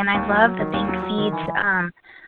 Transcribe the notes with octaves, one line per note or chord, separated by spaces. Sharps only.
D#2
F#3
F#3
D#3
D#2
F#3
F#3
D#3
E3
E3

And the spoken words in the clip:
And I love the bank feeds. Um,